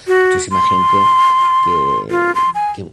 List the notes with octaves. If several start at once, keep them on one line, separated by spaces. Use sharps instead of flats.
F#4
C6
F4
C6
G#5